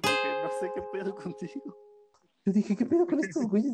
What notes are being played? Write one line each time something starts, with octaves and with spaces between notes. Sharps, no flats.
G#4 C5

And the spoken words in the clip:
porque no sé qué pedo contigo. Yo dije, ¿qué pedo con estos güeyes?